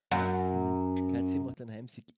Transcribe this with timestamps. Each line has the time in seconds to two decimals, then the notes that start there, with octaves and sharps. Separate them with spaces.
0.11 F#2